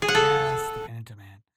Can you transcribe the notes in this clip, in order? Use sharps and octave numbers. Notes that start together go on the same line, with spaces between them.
G#4
F#5
A4